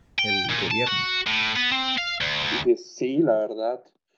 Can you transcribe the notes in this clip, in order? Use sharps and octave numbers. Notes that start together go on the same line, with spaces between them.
G5
A#2
A5
F#4
A2
B3
C4
F5
D2
D2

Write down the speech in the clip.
el gobierno. Sí, sí, sí, la verdad.